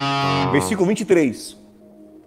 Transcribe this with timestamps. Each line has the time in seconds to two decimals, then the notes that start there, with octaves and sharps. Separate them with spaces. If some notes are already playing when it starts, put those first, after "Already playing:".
Already playing: C#3
0.23 F#2